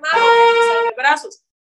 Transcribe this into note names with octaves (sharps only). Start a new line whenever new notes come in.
A#4